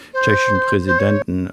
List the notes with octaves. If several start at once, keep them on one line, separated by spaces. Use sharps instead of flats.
C5
C5
C#5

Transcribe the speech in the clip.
tschechischen Präsidenten